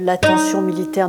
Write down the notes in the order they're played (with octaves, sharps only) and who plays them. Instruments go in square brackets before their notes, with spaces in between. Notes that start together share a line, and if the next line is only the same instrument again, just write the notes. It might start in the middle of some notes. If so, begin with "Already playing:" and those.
[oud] D#4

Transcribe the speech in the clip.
la tension militaire